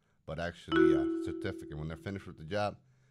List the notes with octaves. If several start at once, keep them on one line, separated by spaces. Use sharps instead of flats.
E4 F#4